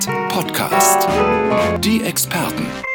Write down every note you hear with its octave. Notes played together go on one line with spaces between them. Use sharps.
F#4 A#4
G3 F#4 C#5 E5
G#4 A4 B4
G#3 C#5 D5